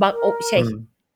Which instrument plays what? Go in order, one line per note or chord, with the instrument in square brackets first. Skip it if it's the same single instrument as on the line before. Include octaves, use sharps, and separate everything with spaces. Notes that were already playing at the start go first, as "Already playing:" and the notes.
[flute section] A#4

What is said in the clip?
Bak o şey Hı.